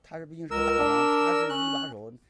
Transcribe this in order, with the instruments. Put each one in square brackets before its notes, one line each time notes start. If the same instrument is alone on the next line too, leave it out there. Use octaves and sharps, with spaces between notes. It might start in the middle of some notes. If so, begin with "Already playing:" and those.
[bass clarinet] C#2 [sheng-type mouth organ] A#4 E6
[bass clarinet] D4
[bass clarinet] C#4 [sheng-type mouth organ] F#6